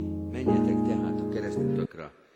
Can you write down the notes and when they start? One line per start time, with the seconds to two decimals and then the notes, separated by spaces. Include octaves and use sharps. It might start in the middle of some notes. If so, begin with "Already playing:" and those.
Already playing: F2 D#3 G#3 D#4
0.46 A#2 G#3 D#4 G#4
1.56 C#3 G3 A#3